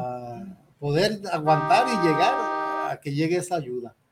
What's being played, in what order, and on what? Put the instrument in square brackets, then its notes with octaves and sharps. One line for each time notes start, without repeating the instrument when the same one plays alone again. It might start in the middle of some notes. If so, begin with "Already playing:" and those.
[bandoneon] D#4 G4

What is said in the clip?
poder aguantar y llegar a que llegue esa ayuda?